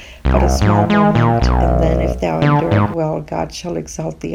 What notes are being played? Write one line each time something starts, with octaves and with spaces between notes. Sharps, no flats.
C2
G#2
G#3
A#2
B1
D3
G#2